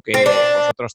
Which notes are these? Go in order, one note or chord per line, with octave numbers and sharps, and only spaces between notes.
C4
D4